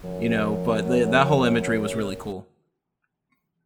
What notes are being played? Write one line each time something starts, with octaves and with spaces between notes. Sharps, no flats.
F#2 F3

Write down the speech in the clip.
You know, but the, that whole imagery was really cool.